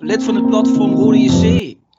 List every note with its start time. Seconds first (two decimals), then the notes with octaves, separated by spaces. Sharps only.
0.03 A#3
0.09 C4
0.27 A#3
0.44 C4
0.62 C4
0.75 D#3
0.89 C3
1.02 A#2
1.15 C3
1.29 F2
1.33 G2